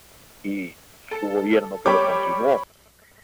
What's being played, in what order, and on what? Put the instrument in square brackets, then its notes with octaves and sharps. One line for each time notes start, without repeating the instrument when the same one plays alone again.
[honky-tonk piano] A4 A5
[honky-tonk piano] G3 G5 D6 [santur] C#5 B5